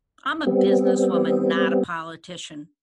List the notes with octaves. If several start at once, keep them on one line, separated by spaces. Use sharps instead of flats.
G3 B3 C4